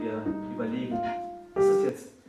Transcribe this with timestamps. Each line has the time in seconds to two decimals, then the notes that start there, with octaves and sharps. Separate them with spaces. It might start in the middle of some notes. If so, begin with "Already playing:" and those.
Already playing: D#4
0.26 D#4
0.91 F4
1.56 G4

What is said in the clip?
wir überlegen, ist es jetzt